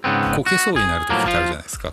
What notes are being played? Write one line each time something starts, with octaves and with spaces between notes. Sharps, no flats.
G#2 C#3 B3 C4
F#4
G#4
A2 F3 F#3 A#3
F3 F4